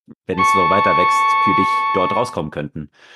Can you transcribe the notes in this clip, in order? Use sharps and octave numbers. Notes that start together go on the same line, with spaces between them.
A5 C#6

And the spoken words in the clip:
wenn es so weiter wächst, für dich dort rauskommen könnten.